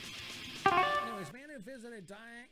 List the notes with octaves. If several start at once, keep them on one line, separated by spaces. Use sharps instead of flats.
G4
F4
F#4
D5